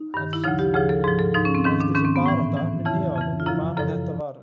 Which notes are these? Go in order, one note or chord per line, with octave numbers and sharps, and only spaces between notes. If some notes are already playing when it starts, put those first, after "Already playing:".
Already playing: D#4
G2 D#3
E4
D2 C#3 F3 D#4
G4
D2 C#3 F3 G#4
A4
G#2 F3 G#4
A4
G#2 F3 D#4
C#4
C4
G#2 D#3 C#4
D4
G#2 D#3 C#4
C4
B3
A2 E3
A2 E3
F2 C#3 E3 E4
F2 C#3 E3
F4
F#2 C#3 F3 E4
F#2 C#3 F3 A4